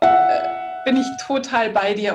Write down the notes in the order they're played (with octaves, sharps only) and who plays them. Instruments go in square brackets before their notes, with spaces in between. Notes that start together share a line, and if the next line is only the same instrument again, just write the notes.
[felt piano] E5 F#5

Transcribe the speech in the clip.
äh, bin ich total bei dir.